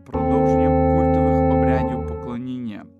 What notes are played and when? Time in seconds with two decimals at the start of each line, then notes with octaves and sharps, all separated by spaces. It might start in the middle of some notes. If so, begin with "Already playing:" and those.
0.14 D#2 C4 A4